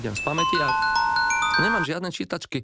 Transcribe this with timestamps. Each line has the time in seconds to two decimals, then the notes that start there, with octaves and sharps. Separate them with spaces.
0.17 E7
0.38 C6
0.55 F#6
0.68 A5
0.82 F#6
0.96 A#5
1.16 F#6
1.30 D7
1.42 D#6
1.54 G6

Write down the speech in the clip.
idem z pamäti a Nemám žiadne čítačky.